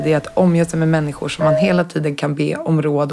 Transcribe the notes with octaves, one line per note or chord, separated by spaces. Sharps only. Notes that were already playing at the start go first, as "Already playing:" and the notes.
Already playing: E5
D#5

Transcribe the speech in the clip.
Det är att omge sig med människor som man hela tiden kan be om råd